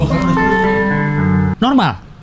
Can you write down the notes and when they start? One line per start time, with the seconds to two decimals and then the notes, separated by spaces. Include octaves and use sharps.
0.10 C4
0.37 A4
0.64 G3
0.91 D3
1.18 F#2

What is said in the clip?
Oh, sekarang udah turun ya? Normal.